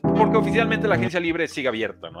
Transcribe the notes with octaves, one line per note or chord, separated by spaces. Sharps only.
E2 C#3 E3 G3
A#2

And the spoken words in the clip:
porque oficialmente la agencia libre sigue abierta, ¿no?